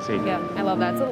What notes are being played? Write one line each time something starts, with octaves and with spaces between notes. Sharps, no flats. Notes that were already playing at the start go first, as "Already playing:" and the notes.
Already playing: D5
A3 D#4
F3
A3 D#4
A#2 D#5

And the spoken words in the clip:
see. Yeah i love that. So